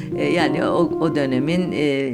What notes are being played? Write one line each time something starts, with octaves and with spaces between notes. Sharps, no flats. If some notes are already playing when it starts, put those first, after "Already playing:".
Already playing: C3 D#3 F#3
F4
D#4 F#4
F4
F4
F4
D#4
D#3 F#3 A#3 F4